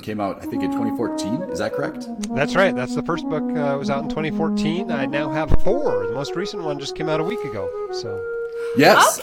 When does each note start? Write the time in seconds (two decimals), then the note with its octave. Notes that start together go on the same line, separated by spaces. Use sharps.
0.43 D#4
0.52 C#4
0.99 D#4
1.39 C#5
1.47 B4
1.58 C#5
1.70 B4
1.82 D#4
1.94 B3
2.05 A#3
2.16 G#3
2.28 A#3
2.41 B3
2.87 B3
3.11 D#4
3.22 C#4
3.34 B3
3.81 G#3
3.93 A#3
4.04 B3
4.16 G#3
4.27 G#3
4.75 A#3
4.87 A#3
4.99 C#4
5.10 D#4
5.65 F#4
5.68 F4
5.79 A#4
5.84 B4
6.00 A#4
6.16 G#4
6.26 F#4
6.36 G#4
6.53 G#4
6.63 F#4
6.75 F4
6.80 G#4
6.85 F#4
6.97 F#4
7.10 G#4
7.57 B4
7.72 G#4
7.88 F#4
8.03 A#4
8.50 A#4